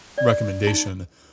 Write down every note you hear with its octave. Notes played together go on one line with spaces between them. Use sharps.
D5
D#4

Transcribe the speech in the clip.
recommendation